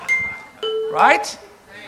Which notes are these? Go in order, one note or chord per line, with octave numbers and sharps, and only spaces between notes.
C7
A4
G#5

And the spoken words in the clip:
Right?